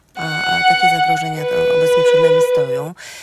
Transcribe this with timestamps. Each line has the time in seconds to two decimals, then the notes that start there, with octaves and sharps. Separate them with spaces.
0.18 F#5
1.40 B4